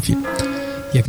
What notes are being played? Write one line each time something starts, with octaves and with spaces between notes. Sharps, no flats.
C#4
F#2 E4 C5
C#4
C#5